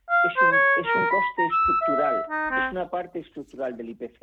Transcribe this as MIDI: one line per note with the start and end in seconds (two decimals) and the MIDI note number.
0.11 0.27 77
0.37 0.52 72
0.52 0.77 73
0.86 1.09 70
1.11 1.28 83
1.38 1.47 82
1.52 1.78 88
1.82 2.24 76
2.30 2.47 63
2.51 2.66 60